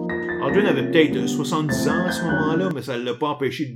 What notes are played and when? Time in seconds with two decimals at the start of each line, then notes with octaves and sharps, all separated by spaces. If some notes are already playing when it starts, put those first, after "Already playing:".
Already playing: F3 A#3 D#4
0.09 A#6
0.29 A6
0.49 C3 F3 A#3 C#4 E4 A#6
1.09 D3 G3 B3
1.69 E3 A3 C4 A6
1.89 G#6
2.08 G6
2.29 D3 F#3 A#3 C#4 F#6